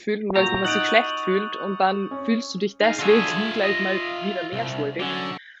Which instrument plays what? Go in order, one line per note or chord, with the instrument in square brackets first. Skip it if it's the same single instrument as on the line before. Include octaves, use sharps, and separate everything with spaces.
[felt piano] A#2 F#4 [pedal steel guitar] A#5 [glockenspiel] C#6 E6 G6
[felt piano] D#4 G6 D7 [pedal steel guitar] F#5 [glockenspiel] D#6 A6 F7
[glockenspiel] C#6 D#7 F7
[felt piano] C#4 C#5
[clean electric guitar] D#4 G#4 F5
[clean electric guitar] D3 F#4 G#4 [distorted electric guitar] F4 E5
[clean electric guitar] D#5
[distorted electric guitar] C2
[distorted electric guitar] D3 [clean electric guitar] F#3 C#4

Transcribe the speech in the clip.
fühlt und weil man sich schlecht fühlt und dann fühlst du dich deswegen gleich mal wieder mehr schuldig.